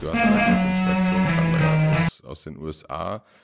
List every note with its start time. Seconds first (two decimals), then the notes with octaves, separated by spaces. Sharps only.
0.14 A#3
0.24 G#3
0.35 A#3
0.47 F#3
1.25 E3
1.59 D#3
1.93 E3